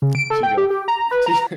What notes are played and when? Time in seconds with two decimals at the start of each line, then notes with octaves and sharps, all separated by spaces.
0.02 C#3
0.15 D7
0.30 A4
0.43 G5
0.57 G4
0.70 G4
0.88 A#5
1.11 B4
1.26 A#5